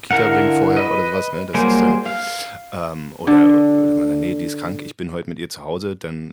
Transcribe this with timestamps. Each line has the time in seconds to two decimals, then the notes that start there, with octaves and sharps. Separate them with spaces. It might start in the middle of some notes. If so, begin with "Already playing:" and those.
0.11 D3 E4 A#4 F5 F#5
0.77 B4 D#5
1.54 F#3 G3 A#3 G#4 C5
2.05 F5
3.27 D3